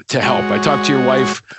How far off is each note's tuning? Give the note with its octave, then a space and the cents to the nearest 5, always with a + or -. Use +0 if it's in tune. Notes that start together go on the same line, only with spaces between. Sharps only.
G#3 +0 F#4 +0 C#5 +0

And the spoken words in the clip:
to help? I talked to your wife